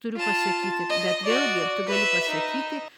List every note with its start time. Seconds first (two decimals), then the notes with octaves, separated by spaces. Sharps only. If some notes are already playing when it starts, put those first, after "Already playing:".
0.16 F4 A5
0.89 D#5
1.23 F#4 D5
1.87 B4 E5
2.29 D#4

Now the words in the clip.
turiu pasakyti, bet vėlgi tu gali pasakyti,